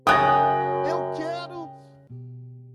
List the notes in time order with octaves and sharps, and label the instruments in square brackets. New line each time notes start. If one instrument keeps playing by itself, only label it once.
[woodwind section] F#2 [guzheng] C#3 C#4 [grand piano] G5 F#6 A#6 [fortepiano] D#6